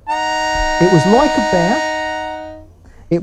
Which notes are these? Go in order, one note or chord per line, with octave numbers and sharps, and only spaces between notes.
D#4 F#5 A#5